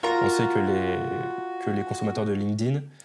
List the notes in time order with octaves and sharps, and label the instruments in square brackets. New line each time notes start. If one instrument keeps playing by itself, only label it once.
[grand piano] F4 [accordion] F#4 [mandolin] A#4 A#5